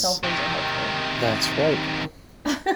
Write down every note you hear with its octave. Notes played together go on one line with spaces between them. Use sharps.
C3 D#3